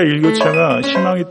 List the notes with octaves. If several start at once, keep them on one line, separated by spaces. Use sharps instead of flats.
A3
C#5
D#7
D#7
C#4
C5